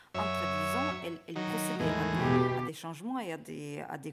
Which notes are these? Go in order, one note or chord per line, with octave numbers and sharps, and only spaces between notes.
F#2 C#5 E5
D#3 F#3
E2 A2 D#3 G#3
B2 G4